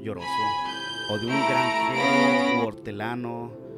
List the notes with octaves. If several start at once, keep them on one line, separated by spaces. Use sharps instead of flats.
G#5 B5
G6
A3 E4 A#5 D7
B3 C#4 F5 B5 A#6 D7